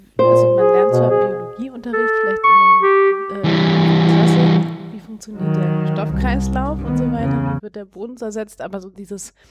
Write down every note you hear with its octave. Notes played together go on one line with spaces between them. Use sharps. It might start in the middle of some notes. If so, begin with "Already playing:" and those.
A#2 C5
G#4
B2
G#4
A4
C#6
G4
E3 G3
D#3 F#3
C2
D#3 B3
E2 C#3